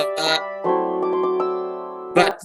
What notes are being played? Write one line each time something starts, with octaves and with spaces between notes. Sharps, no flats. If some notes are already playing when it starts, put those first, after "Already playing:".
Already playing: G3 D5 E5
B5
F#3 A3 C4 E4 C6
D6
C6
D6
E6
G3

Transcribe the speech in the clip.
uh, but